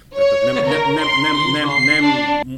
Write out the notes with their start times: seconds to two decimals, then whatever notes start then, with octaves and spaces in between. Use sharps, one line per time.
0.15 C#5
0.66 A#4
0.99 C6
1.33 C6
1.69 C7
2.02 D4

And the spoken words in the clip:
Tehát, tehát nem, nem, nem, nem, nem, nem,